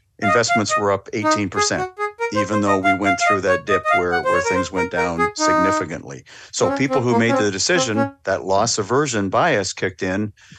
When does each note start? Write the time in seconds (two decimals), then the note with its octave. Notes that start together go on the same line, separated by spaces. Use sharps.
0.23 F5
0.28 D#5
0.49 F5
0.70 D#5
1.24 D#4
1.56 G#4
1.77 F#4
1.99 G#4
2.20 A#4
2.35 C5
2.52 C5
2.67 D#5
2.84 F5
3.05 F5
3.20 F5
3.27 D#5
3.48 C#5
3.69 D#5
3.85 D#5
3.90 F5
4.12 F#5
4.25 C5
4.33 C#5
4.45 A#4
4.54 C5
4.76 A#4
4.97 A#4
5.18 G#4
5.40 D#4
6.61 C4
6.68 C#4
6.90 C4
7.11 A#3
7.29 C#4
7.32 C4
7.75 C4
7.96 C#4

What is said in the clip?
investments were up 18%, even though we went through that dip where, where things went down significantly. So people who made the decision, that loss aversion bias kicked in